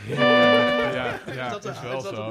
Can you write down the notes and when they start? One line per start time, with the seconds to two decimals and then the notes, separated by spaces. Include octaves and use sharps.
0.17 B3 D5